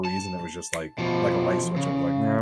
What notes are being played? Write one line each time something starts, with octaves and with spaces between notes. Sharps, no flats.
A5
B2 F3
C#3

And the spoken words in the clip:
reason, it was just like like a light switch. It was like, no, nah, I